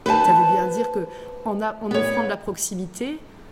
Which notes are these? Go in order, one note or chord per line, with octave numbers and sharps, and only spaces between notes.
B4 C5 F5 A5
B3 C#5